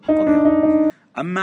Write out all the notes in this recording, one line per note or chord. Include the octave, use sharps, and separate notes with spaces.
D#4
D4
D#4
D#4